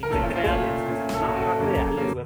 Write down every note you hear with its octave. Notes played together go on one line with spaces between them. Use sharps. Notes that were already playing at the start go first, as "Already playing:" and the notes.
A#4
A#2 A3 C#4 A4
F4
F4
A#2 A3 C#4
A#2 A3 C#4
A4
A#2 A3 C#4 F#4
F#4
A4
C#3 F#3 A#3 C#4
C#3 F#3 A#3 C#4